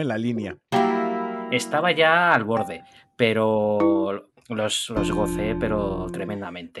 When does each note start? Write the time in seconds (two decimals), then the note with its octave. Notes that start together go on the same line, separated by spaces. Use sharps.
0.72 F#3 G3 A#3 E4 G4
2.57 G5
3.80 E4
4.96 E1 F3 D4